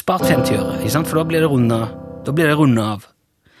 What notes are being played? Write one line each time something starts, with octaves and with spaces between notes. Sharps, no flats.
E2 G2 C3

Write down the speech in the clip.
spart 50 øre, for da blir det runda da blir det rundet av.